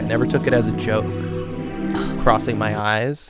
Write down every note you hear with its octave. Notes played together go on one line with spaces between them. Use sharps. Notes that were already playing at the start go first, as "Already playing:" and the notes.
Already playing: F#2 E3 A3 D#4 F#4
G2 E3 B3 F#4
D#3 G3 C4 E4 G4
G2 D#3 G3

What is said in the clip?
I never took it as a joke. Crossing my eyes.